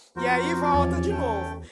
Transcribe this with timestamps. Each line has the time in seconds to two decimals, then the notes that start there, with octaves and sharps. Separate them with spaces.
0.16 F2 F#4 A#4 C5
0.74 E2 C#4 D5
1.10 A3 G5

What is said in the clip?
E aí volta de novo.